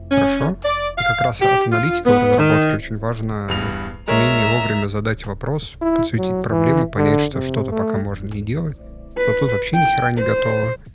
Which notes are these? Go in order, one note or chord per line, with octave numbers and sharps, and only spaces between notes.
C#4
D5
F5
G4
F4
B3
D#3
E2 G2 F7
G#3 A#4 C#5 E5 A#5
E4
F#3
E3
D3
C3
A3
B4
G5
C5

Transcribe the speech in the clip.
хорошо. И как раз от аналитика в разработке очень важно умение вовремя задать вопрос, подсветить проблему, понять, что что-то пока можно не делать, то тут вообще ни хера не готово.